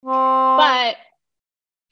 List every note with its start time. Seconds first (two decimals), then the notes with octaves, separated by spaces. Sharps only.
0.06 C4